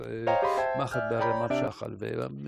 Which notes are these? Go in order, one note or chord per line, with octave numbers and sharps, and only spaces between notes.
C5 C#5 D#5 F5 G5 A#5
G4 G#4 D#5 F5 B5 C6
C5 E5 G5 A5 G#6
D5 E5 G#5 F6 G6
C#5 D5 G5 A#5 B5 G6
C3 D4 D5 E5 D7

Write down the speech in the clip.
אה, מחט בערימת שחל,